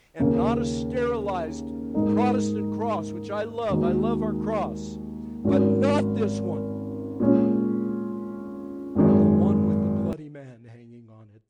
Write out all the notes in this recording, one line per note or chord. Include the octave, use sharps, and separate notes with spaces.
D#2 C#3 A#3 C#4
G#2 G#3 D#4 A#4
D#2 D#3 G#3 D#4 F#4
G#1 G#2 F#3 C#4 A#4
A#2 G#3 C#4
G#1 F#2 D#3 G#3